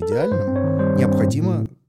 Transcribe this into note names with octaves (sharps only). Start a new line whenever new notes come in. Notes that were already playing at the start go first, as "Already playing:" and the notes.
A4
A#4
B4
G2 C5
C4
C#5
D#3
G3 C5
G2
C4
A2
A2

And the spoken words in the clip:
идеальным, необходимо